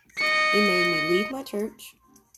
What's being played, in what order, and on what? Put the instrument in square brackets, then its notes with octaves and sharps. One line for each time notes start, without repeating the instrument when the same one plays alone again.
[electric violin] D#5 C#7